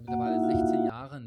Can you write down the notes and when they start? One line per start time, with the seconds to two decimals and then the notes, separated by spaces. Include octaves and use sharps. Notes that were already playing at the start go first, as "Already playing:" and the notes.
0.07 A#3 F#4 F#5
0.25 D#4 E4 E5
0.43 F4 F#4 F5
0.61 A#3 F#4 F#5